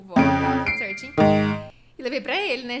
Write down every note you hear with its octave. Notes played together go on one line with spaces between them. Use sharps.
F2 C#3 D7
C7 D7
G#2 D#3